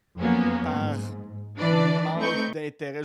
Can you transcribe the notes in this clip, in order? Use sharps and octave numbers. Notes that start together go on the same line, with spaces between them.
F2 F3 F#3 A#3 B3 C#4
G#2
E3 D4 B4 D5
A3 C4 D#4 B4 C#6 G6